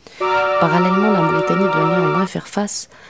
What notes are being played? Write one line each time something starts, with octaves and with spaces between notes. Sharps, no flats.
F#4 D5 A#5 D6 E6 F6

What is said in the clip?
Parallèlement, la Mauritanie doit néanmoins faire face